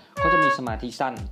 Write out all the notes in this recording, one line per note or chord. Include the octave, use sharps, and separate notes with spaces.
C#5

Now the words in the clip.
เขาจะมีสมาธิสั้น